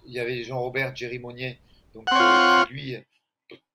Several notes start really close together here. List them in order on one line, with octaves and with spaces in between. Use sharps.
F#5 C4 C#5 F4